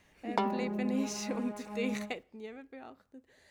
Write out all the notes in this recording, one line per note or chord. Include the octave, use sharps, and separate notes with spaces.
G3 G#3